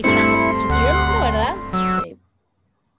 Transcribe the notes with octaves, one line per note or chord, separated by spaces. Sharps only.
G2 A3 C4 E4 C6 C#7
D2 F#5
F#3 E6